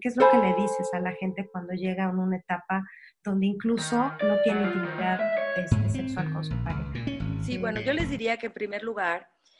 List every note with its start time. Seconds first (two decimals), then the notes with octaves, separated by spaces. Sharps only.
0.20 A4 C5 G#5 B5
3.79 D#3
4.21 D5
4.49 F#3
4.64 F4
4.84 D#3
4.98 G#3
5.19 E5
5.38 C#5
5.71 G#2
5.94 C4
6.18 D#3
6.50 A#1
6.70 C#2
6.95 A#2
7.07 C#4
7.20 G#1
7.52 F#3
7.75 A2
7.99 F1